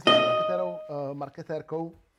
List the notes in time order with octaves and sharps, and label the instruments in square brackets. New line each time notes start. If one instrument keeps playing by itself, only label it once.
[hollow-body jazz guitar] D#5